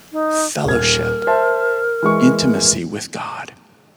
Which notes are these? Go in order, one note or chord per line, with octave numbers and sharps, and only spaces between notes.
D#4
D#1 A#4 G#6
C5 E5 A5
E3 G#3 C#6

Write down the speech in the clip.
fellowship, intimacy with God.